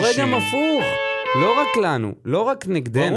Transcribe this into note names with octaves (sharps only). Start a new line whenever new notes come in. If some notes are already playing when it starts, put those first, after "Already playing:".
Already playing: D5
G#4
A4
C#5
A4 C5